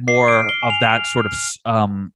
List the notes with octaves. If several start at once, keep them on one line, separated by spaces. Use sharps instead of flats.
D6 C7
D7
F6
G7
G#5
F7
F6 G7
F6